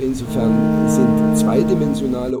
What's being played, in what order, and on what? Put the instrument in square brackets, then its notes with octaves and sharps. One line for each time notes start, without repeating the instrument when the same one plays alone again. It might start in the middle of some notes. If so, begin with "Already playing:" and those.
[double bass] D#3 A3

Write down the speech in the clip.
insofern sind zweidimensionale